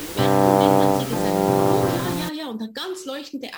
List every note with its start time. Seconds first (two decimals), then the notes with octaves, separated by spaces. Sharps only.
0.17 G2 C3
0.65 C#3
1.12 G2 F3
1.25 F3
1.36 G3
1.48 C3
1.59 A#2
1.83 C3
2.06 F3